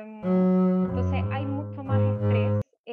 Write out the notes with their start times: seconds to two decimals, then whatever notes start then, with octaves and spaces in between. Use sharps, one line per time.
0.24 F#3
0.89 F#2
1.21 G#2
1.87 G#2
2.19 G#2